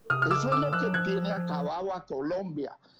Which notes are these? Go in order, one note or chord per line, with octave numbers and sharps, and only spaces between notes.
C3 D#6 F6
F6
C#3 D6 E6
D3 D6 E6
F3 E6 F#6
F#3
F3 F#6 G#6
F3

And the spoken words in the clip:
eso es lo que tiene acabado a Colombia,